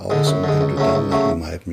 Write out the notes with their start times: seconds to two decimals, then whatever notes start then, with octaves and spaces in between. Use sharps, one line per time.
0.10 D3 G#3
0.27 F#2
0.44 D3 G#3
0.61 C#2
0.77 C#3 F#3 A3
0.95 C#2
1.12 C#3 F#3 A3